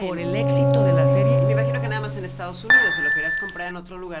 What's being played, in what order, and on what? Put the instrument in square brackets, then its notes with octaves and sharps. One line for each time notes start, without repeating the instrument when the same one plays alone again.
[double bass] C3 C#4
[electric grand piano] A6